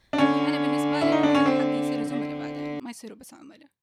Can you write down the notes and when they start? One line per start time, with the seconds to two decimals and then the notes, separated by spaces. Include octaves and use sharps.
0.13 D4
0.18 D3 C#4
1.01 E4
1.12 D#4
1.23 D4
1.35 C#4
1.46 C4
2.09 D3